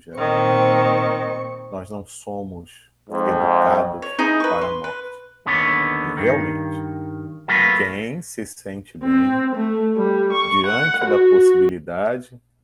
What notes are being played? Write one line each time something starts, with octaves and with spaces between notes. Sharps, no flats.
A#2 D#3 C4 C#6
F2 G#2
C#5
D#4 E4 G#4 D#5
B4 C#6
C6
B4
D#2 D3 B3 C#5
G2 D#3
F#3 A3 A#3 F4 B4
C4
A3
G3
C#6
F#5
F#4